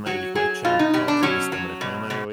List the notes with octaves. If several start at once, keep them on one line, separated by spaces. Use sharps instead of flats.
F#3 F#4
F#3 G#4
B2 F4
D#4
B2 G4
D4
F#3 C#4
F#3
B2
B2